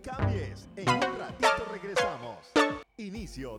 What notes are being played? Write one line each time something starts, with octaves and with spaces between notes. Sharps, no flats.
C2 G2
B2 F5 B5 D#7
F#4 C5
A4 C#5 D#5 A5 D6 F6
B4 C#5 F5 G#5 C6
D4 A4 C#5 D#5 A5 C#6